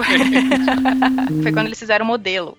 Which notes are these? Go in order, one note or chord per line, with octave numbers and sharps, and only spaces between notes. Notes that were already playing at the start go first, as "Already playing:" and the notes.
C4
D#3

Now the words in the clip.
Foi quando eles fizeram o modelo.